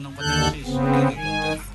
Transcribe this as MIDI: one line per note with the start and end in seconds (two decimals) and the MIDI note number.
0.19 0.48 39
0.19 0.48 50
0.19 0.48 69
0.19 0.48 90
0.19 0.48 91
0.64 1.08 49
0.64 1.08 59
0.64 1.08 60
1.16 1.52 51
1.16 1.52 80